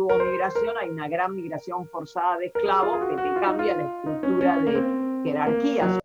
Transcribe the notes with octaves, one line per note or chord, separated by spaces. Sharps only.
A#4
C5
A#4
A#4
G#4
F4
G#4
F#4
F#4
F4
D#4
F4
D#4
C#4
C#4
A#3
C4
A#3
F#3